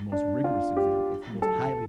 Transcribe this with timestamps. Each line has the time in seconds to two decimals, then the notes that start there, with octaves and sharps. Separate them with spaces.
0.12 D4
0.44 F4
0.77 G4
1.42 A4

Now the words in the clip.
most rigorous examples, the most Mhm. highly